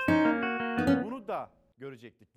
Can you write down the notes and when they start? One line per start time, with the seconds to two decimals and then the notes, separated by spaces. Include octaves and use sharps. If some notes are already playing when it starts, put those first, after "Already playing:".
Already playing: C5
0.08 C#4 D#4
0.25 A#3
0.43 F#4
0.60 A#3
0.78 B3 D#4
0.87 C#4